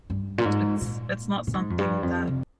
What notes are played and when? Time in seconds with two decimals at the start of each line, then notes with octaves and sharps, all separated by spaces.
0.10 G2
0.38 A#2
0.45 G#2
0.81 A#2
1.47 A#2
1.54 G#2
1.70 F2
1.78 G2
2.03 F2
2.27 C3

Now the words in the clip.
it's it's not something that